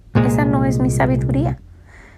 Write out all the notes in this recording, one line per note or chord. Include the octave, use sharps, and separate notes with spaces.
C2 A#2 G#3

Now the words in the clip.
Esa no es mi sabiduría.